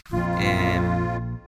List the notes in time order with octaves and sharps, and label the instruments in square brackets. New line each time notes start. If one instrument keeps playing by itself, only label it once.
[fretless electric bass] A#1 F3 [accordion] F2 F4